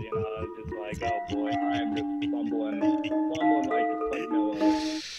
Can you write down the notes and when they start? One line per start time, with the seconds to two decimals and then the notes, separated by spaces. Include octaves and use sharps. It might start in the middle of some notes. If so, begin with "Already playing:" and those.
Already playing: F4
0.12 A4
0.42 F4
0.72 F4
1.02 F4 F5
1.32 D4
1.47 F5
1.54 G5
1.62 D4 F5
1.92 D4
2.21 D4
2.51 D4
2.72 D5
2.81 D#4 D#5
3.11 D#4 D#5
3.41 D#4 F5
3.71 A4 F5
4.01 A4
4.31 D#4
4.61 D#4 D#5